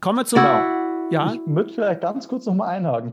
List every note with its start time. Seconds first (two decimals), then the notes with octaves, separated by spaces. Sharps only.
0.35 E4 F#4 D5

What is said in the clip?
Kommen wir zum. Genau. Ja. Ich würde vielleicht ganz kurz nochmal einhaken.